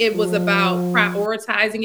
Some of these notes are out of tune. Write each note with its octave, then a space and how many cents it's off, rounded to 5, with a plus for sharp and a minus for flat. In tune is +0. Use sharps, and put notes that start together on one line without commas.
F3 +30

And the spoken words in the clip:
it was about prioritizing